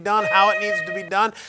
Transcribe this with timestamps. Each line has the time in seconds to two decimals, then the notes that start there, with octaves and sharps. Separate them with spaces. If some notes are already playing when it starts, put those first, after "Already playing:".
0.18 D#5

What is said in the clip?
done, how it needs to be done.